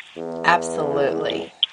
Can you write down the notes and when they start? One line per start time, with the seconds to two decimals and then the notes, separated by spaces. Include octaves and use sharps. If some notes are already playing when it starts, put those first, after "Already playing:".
0.17 E2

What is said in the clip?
Absolutely.